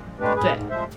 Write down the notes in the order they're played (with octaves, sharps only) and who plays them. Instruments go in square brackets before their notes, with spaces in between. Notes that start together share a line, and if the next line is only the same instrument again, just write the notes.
[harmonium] G#3 A3 D4 G4 B4
G#4 B4
G#2
F3 G#3 C5 E5